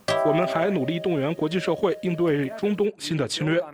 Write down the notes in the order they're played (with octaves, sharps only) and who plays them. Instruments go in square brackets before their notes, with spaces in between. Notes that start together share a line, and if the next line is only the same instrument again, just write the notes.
[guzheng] E4 G4 [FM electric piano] C#5 D#5